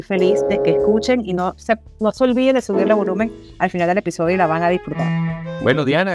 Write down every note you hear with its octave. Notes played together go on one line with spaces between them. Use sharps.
C2 G#2 C#3
G#3 A#3 E4 A4
G#4
E3
C5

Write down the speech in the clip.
feliz de que escuchen y no se, no se olviden de subirle volumen al final del episodio y la van a disfrutar. Bueno, Diana,